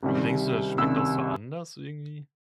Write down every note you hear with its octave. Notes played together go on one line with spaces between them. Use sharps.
C#2 C3 D#3 G3
C#2 C3 D#3 G3 E6